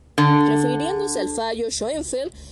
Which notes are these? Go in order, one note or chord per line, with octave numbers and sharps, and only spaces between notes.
D3